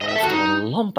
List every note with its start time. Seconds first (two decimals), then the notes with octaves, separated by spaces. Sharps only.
0.01 D#5
0.08 E5
0.16 A4
0.23 F#4
0.30 D#4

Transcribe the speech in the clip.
wel of er een lamp